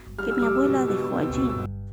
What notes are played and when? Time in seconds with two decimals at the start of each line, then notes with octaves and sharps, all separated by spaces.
0.18 G3 F6
0.31 E6
0.41 G3 D6
0.55 E6
0.64 B2
0.87 B2 E6
1.10 C4
1.22 E6
1.33 B2
1.49 E6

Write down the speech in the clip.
que mi abuela dejó allí.